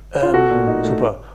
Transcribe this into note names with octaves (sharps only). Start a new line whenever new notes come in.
F4
F#4 A4
A#2
D#4
A3